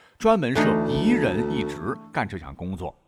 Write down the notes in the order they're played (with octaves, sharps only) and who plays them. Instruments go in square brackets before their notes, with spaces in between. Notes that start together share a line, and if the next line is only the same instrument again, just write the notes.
[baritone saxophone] D2 [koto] E3 D4 D#4 [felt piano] A3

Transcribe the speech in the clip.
专门设一人一职干这项工作。